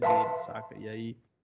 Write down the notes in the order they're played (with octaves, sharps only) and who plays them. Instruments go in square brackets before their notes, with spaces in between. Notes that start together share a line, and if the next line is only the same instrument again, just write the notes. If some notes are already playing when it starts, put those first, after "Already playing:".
[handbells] B4 E5 F5 A5 C6